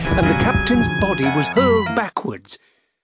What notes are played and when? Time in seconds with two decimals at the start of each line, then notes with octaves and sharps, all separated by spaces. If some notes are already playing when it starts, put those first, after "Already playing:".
0.05 D#2 C3 E3 G4 G#5
0.23 C#3 F#3 G3
0.76 D3 F3
1.23 F2 A4 E5 F#5
1.57 F#2 B2 G3 B5
1.86 A3 A#3 E4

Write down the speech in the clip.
and the captain's body was hurled backwards.